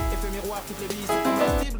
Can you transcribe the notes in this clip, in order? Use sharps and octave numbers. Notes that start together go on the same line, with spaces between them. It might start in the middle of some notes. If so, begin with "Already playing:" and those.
Already playing: E4 G#4
E4 G#4
C4 E4
B3 D4